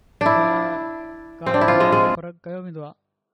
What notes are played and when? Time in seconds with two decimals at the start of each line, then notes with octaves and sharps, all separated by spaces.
0.21 D4 E4
1.46 C4
1.54 D4
1.61 E4
1.68 F4
1.80 G#3
1.92 G#3